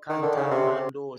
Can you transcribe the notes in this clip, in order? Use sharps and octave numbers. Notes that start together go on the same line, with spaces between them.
D#3
D3
C#3
C3